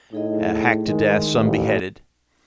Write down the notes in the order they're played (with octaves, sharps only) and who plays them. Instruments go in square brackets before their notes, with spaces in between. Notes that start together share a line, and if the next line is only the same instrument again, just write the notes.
[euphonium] A2 [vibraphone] D#4 G#4 D#5
[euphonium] D#3 [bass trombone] G#3
[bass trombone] A1 [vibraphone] D#4 F5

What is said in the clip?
uh, hacked to death, some beheaded